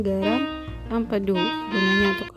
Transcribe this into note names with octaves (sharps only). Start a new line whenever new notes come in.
D#4
D#4
F4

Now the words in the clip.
garam empedu. Gunanya untuk